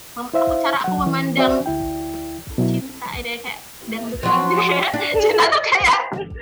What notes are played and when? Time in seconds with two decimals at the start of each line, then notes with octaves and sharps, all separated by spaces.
0.34 E4 C5 E5 F5
0.84 F#3 F#5
1.06 E3
1.37 C4 F#4 C5 D5 E5
1.66 D2 E4 G5
2.58 B2 F#3 E4
4.23 F3 F#3
4.94 D4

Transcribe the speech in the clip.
Aku cara aku memandang cinta ini kayak dan ya cinta tuh kayak